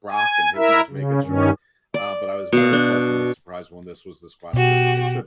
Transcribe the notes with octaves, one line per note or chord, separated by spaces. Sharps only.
G#5
E4 A#4 E5
C#3
G2 D#3 C#4
D5
B2 F5
D4
B2 F#4 G4